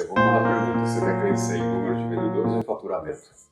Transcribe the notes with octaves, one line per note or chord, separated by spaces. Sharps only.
A#2 C5
A#3
A#2
F#3
A#2
A#3
A#2
F#3
A#2